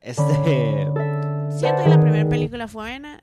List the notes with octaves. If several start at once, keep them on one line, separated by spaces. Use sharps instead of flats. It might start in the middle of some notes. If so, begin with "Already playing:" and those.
D3 C#4 B5
A4 E5
B4 C5 D5 E5 F#5 A5
D#3 G#4 B4